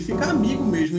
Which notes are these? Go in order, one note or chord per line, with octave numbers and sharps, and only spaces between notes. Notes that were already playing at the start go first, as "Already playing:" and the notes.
A1 G2 F#3 A#3